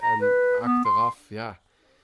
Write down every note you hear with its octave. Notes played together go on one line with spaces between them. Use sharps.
A#5
B4
B3
C6